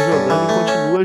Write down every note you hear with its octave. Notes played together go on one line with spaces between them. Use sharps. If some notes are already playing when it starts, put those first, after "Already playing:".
Already playing: C#4 A4
G2
E3
A3
C#4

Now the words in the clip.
jogando e continua